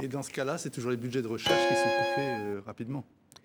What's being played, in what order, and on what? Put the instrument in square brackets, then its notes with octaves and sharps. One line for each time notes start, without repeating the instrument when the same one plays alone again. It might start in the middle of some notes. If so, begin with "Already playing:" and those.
[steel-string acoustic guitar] C4 C#5 [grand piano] F4 F#7 [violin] G#5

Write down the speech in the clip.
Et dans ce cas-là, c'est toujours les budgets de recherche qui sont coupés euh, rapidement.